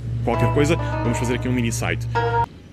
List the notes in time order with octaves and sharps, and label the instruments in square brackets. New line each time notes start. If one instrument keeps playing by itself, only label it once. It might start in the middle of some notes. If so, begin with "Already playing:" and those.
Already playing: [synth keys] C2 A#2
[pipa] E3 E4
D4
D#4
D3 D4
A#3 A#4